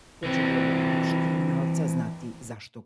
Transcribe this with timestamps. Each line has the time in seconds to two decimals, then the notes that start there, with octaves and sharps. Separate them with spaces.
0.24 E3 C4